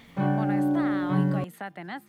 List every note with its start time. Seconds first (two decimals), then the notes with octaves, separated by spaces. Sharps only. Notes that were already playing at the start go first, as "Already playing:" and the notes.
0.16 C#3 G3 D4 F#4
1.09 C#3 F#3 C#4